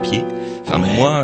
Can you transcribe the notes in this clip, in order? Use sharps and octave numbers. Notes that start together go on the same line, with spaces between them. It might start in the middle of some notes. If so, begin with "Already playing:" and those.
Already playing: A#2 F#3 B3 G5
C3 D#3 F#3 B3 D4 G#5
D5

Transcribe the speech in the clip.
pied. Enfin, moi,